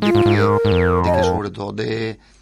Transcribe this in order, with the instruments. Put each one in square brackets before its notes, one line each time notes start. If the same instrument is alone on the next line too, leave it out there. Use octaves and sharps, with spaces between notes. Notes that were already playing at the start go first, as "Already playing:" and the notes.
[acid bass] G#3 [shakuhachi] F4
[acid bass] G#2
G#2
[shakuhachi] A#4
[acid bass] G#2
F2
[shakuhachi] D#5
C#5
A#4